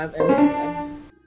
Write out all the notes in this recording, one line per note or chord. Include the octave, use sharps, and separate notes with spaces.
C5
C#4
D4